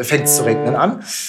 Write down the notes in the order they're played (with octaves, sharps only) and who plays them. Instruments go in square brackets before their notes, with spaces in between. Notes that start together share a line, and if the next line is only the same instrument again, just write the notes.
[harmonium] D3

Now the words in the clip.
es zu, regnen an